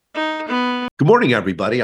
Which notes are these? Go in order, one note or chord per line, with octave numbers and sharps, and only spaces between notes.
D#4
B3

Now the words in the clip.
Good morning, everybody.